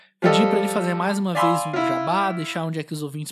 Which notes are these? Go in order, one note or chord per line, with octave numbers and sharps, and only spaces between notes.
F3 G3 F4 G4 A4 D#5
D5 F5 G#5 B5 C6 E6
E4 F4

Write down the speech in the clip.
Pedir para ele fazer mais uma vez um jabá, deixar onde é que os ouvintes